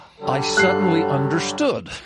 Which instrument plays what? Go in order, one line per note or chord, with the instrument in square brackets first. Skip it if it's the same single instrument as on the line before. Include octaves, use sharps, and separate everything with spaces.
[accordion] D3 F#3 G3 [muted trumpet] A4
[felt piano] G2 [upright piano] F#6 C7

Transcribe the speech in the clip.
I suddenly understood.